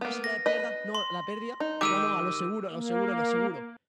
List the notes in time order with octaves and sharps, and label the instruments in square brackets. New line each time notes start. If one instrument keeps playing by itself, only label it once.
[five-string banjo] A#3 B3
[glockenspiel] A#6
[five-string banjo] B4 D#5
[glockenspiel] C6
[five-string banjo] D#4
[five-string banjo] D#3 G#3 G4 [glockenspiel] D6 E6 D#7
[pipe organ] A#3